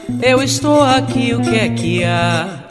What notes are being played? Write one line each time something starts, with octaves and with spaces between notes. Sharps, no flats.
A#2 B3
A#2
D4
A#2 C#4
A#2
D4
A#2
C#4
A#2
B3
A#2 C4
A#2
B3
A#2
A#3
A#2
A#2
A#2
A#2